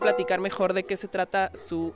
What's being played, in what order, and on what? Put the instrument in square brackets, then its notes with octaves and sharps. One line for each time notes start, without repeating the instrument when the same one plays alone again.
[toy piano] F#4 B4 F#5 G#5 E6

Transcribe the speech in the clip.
platicar mejor de qué se trata su